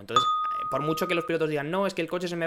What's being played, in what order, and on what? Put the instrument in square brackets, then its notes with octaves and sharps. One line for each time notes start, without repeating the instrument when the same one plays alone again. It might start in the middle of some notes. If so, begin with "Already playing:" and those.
[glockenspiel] D#6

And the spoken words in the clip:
Entonces, eh, por mucho que los pilotos digan, no, es que el coche se me